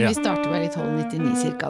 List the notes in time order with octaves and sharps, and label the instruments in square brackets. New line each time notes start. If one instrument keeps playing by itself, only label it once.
[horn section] D4
A#3
B3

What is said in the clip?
Ja. vi starter vel i 1299 cirka,